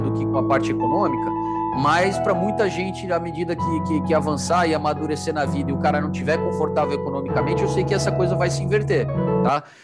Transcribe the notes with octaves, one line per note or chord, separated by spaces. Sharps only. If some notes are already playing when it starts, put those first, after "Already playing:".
Already playing: A1 A2 G#3 C#4 C#6
C#6
A5
B5
A5
B5
A5
B5
A5
B5
A5
E2 B2 G#3 G#5
F#5
E5
F#5
G#5
G#5
G#5
F#1 F#2 E3 B3 B5
G#5
F#5 G#5
G#4
F#1 F#2 E3 B3
A4 B4
B4
E1 D#2 C#3 G#3 A4
B4
A4
G#5
F#5
E5
D#5
E5
G#4
D#5
C#5
E2 D#3 F#3 B4
A4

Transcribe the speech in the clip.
do que com a parte econômica, mas para muita gente, à medida que, que, que, avançar e amadurecer na vida e o cara não tiver confortável economicamente, eu sei que essa coisa vai se inverter. Tá?